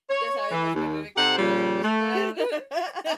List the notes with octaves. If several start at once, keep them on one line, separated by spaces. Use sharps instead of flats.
C#5
E3
D#2
C3 D#4 G4 A4 C5 F#5
A#2 C#3 F3 G3
A3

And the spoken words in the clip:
ya sabemos que Rebeca no sabe contar.